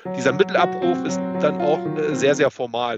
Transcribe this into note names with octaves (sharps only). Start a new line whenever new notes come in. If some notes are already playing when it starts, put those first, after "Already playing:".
F#3
F#3
F#4
C4
F#3
F#3
F4
D#3
C4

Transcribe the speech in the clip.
Dieser Mittelabruf ist dann auch äh, sehr, sehr formal.